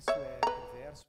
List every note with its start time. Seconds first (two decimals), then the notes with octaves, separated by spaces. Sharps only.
0.08 C#5 E5
0.43 B4 A#5